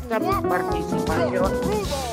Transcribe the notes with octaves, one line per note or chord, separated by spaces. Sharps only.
B2 E4
B1 F#4
F3 G#4
G#1 A4
B2 B4
B4
C#2
B4
F#1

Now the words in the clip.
está mi participación.